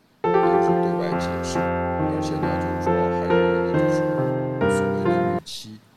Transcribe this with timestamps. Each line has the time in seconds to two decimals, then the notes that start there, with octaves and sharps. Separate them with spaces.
0.24 F3 A4
0.34 G4
0.43 F4
0.53 G4
0.68 F3
1.12 F2
1.55 F2
1.99 D#3
2.43 F2
2.86 F3 A4
3.30 F3 A#4
3.74 D#3 C5
4.18 C3
4.61 G2 A#4
5.05 F3 F4